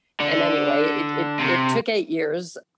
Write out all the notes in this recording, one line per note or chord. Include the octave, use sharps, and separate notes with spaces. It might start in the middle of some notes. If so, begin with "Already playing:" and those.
D3
C3